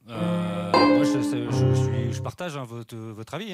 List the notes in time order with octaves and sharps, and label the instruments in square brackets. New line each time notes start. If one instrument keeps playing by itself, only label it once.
[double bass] F3
[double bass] G#3 D4 [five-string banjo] C5
[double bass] G2 C3